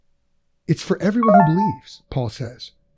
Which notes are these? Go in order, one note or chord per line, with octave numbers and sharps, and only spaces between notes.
C#6
D#5
F5
A5